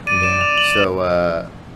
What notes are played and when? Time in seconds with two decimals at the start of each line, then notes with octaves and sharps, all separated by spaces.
0.07 D5 D#7
0.23 E7
0.41 F7
0.58 F#7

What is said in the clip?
Yeah. So uh,